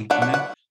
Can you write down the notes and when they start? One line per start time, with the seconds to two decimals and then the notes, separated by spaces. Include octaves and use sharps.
0.10 F#3 B3 D4 F#5
0.22 F#5
0.34 F#5